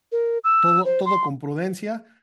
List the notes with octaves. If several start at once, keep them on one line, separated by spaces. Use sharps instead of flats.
A#4
E6
C5
C6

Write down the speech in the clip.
todo, todo con prudencia.